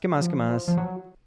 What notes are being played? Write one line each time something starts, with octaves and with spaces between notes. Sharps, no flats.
F#3
F3
F3
F3
F#3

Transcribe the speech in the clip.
¿Qué más? ¿Qué más?